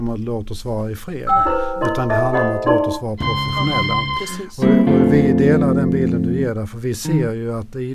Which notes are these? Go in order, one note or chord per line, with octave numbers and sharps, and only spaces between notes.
G5 E6
E4 G4 G#4 B4 C5 A#5
E4 A#4 D#5 C6
G#4 A4 D#5 E5 A5
G4 A4 C5 D#5 F#5 B5
D#4 E4 G#4 D5 A5 C6
C#2 C6
G3 G#3 A#3 C4 E4
F2 D3 F3 A3 C4 F4
D#3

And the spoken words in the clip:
om att låta oss vara i fred. Nej. Utan det handlar om att låta oss vara professionella. Ja. Och, och vi delar den bilden du ger där för vi ser ju att i